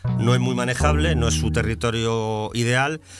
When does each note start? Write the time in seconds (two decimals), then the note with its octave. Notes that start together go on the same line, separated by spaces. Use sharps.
0.05 B2 F#3
0.80 D#2 D#3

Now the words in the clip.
no es muy manejable, no es su territorio ideal.